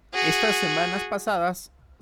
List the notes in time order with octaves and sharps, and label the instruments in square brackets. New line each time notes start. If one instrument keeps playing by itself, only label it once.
[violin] F#4 G#4